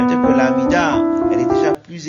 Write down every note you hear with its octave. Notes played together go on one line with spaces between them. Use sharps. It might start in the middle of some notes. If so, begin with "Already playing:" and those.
Already playing: B3
C4
D4
E4
F4
G4